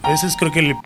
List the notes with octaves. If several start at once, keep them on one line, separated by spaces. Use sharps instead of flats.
G5 A#5